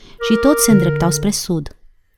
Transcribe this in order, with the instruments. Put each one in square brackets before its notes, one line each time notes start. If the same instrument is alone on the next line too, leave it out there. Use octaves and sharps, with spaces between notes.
[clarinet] A#4 [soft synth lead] D6
[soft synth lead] D3